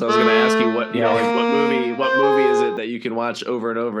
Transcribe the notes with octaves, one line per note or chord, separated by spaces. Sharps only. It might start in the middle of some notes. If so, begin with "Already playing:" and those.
A3
A#3
C5
G#4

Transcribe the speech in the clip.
I was going to ask you what you yeah. know, like what movie, what movie is it that you can watch over and over